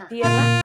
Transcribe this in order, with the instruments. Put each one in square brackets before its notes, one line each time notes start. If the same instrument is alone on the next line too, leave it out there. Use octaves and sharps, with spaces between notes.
[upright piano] A#2 [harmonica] F4
[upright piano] A#2